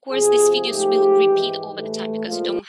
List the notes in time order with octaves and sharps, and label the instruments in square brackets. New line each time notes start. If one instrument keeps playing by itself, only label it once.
[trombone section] F2 C3 F3 G#4
G#2 F3 A3 G4
G#2 E3 G#3
A2 E3 A3
A#2 F3 G#3 F4